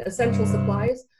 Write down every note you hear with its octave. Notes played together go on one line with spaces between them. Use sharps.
G2 C3
C3